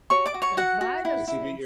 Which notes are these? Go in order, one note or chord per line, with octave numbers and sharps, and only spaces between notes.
F#4 C#5 C#6
D5 D6
F#4
C#5 C#6
F#4 F#5
F#4
E4
E4